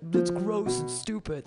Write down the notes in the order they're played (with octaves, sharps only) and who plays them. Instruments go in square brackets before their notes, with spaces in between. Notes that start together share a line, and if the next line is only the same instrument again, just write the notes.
[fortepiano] F3
B2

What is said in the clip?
It's gross and stupid.